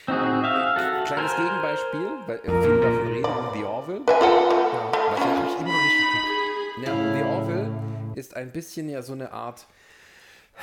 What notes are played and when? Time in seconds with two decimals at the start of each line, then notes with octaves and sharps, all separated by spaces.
0.08 C4 D#4 F#4 G#4
0.44 E5 F5
0.76 F#4 A4
1.17 A#4 C5 G#5
2.48 F2 A#4
2.64 A#2
2.81 A#2
3.24 D5
4.08 B4 E5 G#5
4.21 F4 A4 F#5
4.50 A3
4.93 A3
5.17 C#4 F4
5.68 D#4 B5
6.26 G#4
6.86 A2 C#3 E4 F5